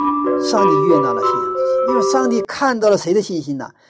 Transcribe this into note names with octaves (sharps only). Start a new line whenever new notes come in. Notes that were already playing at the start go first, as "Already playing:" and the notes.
Already playing: D4 B5 D6
F#4 B4 D5
G4 B5 D6
B4 D5 B5 D6
F#4 C6 E6
C5
E6
G4 B5 D6
D5